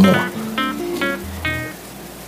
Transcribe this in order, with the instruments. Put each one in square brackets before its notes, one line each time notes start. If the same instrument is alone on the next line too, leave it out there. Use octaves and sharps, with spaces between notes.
[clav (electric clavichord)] C4
[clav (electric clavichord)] B3 [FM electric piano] F4
[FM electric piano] A3
[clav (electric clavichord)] C4 [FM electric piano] D4
[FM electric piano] F4
[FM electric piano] G3 [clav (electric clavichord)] C#4
[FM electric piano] E2
[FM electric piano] B2 [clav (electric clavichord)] D#4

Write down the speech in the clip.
more.